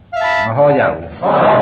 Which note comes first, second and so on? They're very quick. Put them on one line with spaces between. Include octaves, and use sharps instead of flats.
F5 E5 A5 B5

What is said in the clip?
မဟောကြဘူး